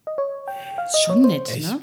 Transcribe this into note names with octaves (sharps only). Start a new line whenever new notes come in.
D#5
C#5
G5
F5
D#5
C#5
C5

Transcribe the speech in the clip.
Ist schon nett, ich, ne?